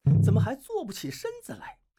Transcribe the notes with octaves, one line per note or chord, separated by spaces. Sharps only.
G#2 C#3 E3